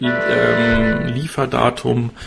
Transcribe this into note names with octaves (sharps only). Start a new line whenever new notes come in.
G3 A3 F4 A4 B4 D5